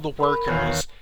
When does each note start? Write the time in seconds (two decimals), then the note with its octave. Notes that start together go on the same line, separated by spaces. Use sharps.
0.19 A#4 B5
0.48 E2 D#3 C#5 F5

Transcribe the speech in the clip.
the workers,